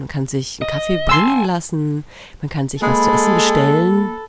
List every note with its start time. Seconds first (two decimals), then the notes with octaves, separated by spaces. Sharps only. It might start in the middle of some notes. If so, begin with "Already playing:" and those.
0.62 D#5
1.09 G#5 A5 C6 E6
2.82 G#3 A#3 A4 B4